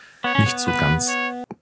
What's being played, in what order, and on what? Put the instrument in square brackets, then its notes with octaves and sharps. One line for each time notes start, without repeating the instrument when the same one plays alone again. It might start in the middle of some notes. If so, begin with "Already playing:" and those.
[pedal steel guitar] B3 [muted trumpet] C#5
[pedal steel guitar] C#4
B3
[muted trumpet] B4
C#5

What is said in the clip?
nicht so ganz,